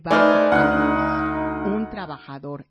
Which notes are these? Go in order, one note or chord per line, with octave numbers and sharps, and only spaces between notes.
A3 D#4 B4 C5 D5 G#5 F6
D2 D#4 F#5 F#6